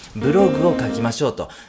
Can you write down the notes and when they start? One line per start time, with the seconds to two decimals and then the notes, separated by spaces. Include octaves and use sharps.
0.21 A#3
0.39 C4
0.55 D#4
0.73 C4
0.90 A#3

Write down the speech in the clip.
ブログを書きましょうと。